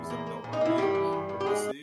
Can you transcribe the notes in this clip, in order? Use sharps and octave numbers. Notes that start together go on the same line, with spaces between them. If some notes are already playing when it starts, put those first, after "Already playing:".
Already playing: E2
A#3
A#3
A#2
D#4
A#3 E4
G2 G3 G4
E3
G2
G2
G4
G#2 G#3 G#4